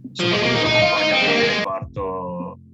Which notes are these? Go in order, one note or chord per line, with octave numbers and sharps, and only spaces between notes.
F3
G#3
A#3
D#4
D#4
F4
D#4
C4
G#3
A#3
G#3